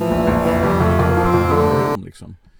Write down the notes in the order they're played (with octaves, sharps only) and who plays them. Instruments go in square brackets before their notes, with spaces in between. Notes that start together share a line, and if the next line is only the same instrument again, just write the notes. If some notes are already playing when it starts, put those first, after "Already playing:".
Already playing: [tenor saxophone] E3 [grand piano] F3
[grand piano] A#1
A#1
[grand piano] F2 [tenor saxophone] E3
[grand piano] F2 [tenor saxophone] G3
[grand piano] F2 [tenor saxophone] A3
[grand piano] F2 [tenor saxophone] A#3
[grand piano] F3
[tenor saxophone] C4
[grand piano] F2
[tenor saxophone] D3 [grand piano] A3
[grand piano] C3